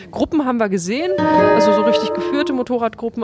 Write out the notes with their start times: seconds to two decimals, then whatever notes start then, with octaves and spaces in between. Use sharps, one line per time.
1.00 D5
1.18 D#4
1.34 D#4 G#4
1.91 A4
2.10 F4